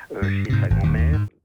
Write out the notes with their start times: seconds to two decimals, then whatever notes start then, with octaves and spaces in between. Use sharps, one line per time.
0.22 G2
0.49 G#2 C3
0.70 G#1
0.83 D#1 D#2
0.98 D#2
1.13 G#2